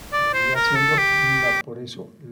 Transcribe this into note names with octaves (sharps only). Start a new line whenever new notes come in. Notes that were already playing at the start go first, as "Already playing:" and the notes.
D5
C5
A#4
A4
G4